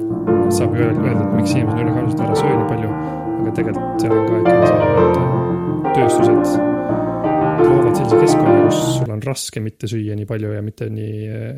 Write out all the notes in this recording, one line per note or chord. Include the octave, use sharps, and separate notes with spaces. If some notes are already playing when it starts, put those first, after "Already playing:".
Already playing: A2
A#1
G2 F4 A4
G2
D#3
D#3
G2
G2
G2
D#3
D#2
D#3
D#3
G3
A4
D#2 G4 A#4
D#2
D#2
D#2
C4
A2
A#1
A#1
C4
A2
A2 A4 C5
F3
F2 D5 F5
D#3 C5 D#5
F1 A#4 D5
F2 A4 C5
C3
F2
F2
D#3
C4 G4 A#4
A#2 D#4 G4
G4
A#1 D4 F4
C4 D4 F4
A#1 D4
C4
A#1 D#4
C4
D#2 D#4 G4
D#2
D#2 F4 A4
D#2
G3
D#2 F4 A4
D#3 D#4 G4
G3 D4 F4
D#3 D#4
C2